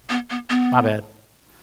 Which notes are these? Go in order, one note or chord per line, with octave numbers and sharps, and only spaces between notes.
B3
B3
B3